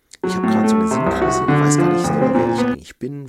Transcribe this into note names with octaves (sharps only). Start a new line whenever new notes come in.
F#3
A2
A3
C3
C2
F#4
D3
F3
D2
C4
A#2
B3